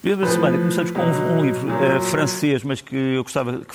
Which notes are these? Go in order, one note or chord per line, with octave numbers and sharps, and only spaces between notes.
A2 F3 B4
B2 F#3
A#2 F#3